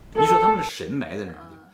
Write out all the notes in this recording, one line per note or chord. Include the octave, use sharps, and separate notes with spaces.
A4